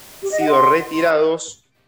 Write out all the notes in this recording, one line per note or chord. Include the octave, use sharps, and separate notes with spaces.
G4
D#5
F#5
C6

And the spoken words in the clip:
sido retirados